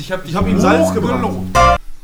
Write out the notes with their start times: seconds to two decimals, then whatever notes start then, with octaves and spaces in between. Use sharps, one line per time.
0.41 F#2
1.55 B1 C5 D5 F5